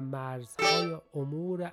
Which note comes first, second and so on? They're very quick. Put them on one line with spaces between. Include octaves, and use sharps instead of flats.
A4 G4 D5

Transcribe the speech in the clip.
مرزهای امور